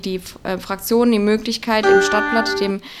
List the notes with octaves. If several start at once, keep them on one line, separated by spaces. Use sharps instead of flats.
D4 G4